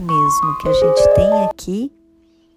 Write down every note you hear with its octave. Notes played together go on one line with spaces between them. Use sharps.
C#6
C6
D#6
C5
G#4
D5
D#5
A5